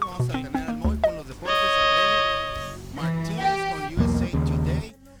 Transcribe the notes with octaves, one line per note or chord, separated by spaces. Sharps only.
C#6
B2
C4
C4
A#3
D2
D#5
C#5 D#5
E3
G4
B1 E2 A#3
D#2 C#3